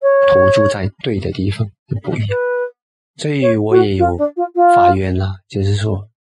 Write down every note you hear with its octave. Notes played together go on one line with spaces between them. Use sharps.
C#5
B4
C#5
F#4
F4
D4
F4
F4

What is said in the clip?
投注在对的地方，就不一样。所以我也有发愿啦，就是说，